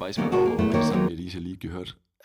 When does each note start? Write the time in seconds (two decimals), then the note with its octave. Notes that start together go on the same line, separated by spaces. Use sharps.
0.17 D#3 G3 A#3 B3 C#4
0.32 A2 C3 G#3 F#4 A#4 A5
0.46 A#3
0.59 A#2 A3 B3 E4
0.74 D#3 A#3 A#4 C#5
0.90 D#3 F#3 G#3 A#3 B3